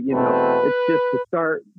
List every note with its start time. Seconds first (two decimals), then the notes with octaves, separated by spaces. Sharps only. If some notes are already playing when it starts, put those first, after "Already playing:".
0.11 E2 B2 A3 C4 B4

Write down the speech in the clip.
You know, it's just to start